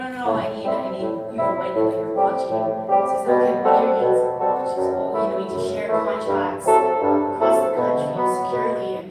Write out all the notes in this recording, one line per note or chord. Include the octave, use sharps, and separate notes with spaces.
A2
G3 C4 E4
A2
G3 C4 E4
A2
G3 C4 G4
A2
G3 C4 G4
B2
G3 C4 F#4 A4
B2
G3 C4 F#4 A4
F#2
E3 A3 E4
F#2
E3 A3 E4
G2
F#3 C4 E4 A4
G2
F#3 C4 E4 A4
B2
F#3 B3
B2